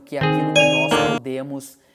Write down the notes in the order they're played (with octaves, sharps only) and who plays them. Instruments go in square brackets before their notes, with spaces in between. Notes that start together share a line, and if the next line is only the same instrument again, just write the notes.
[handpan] D#3 [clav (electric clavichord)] C4 G#4
[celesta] D5 F7 [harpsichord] G#5
[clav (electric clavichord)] D#2 A#2 D3 [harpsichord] A#3